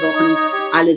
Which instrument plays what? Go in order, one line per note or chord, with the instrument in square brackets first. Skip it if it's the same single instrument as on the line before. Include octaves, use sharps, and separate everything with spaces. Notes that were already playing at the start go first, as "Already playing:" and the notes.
Already playing: [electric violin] C#5
[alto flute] D#4
D#4
G4